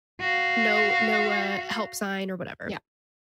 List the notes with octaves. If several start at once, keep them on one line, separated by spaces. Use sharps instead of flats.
F#4 F5